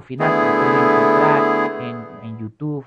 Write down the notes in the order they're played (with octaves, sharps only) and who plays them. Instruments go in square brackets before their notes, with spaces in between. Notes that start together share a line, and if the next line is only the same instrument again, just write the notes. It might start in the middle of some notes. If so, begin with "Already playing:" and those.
[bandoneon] D3 A3 B3 E4 G#4